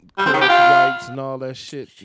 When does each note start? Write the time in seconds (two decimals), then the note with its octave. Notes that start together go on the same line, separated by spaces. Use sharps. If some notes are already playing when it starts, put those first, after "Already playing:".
0.18 G3
0.26 C4
0.33 D#3
0.41 G4
0.49 F4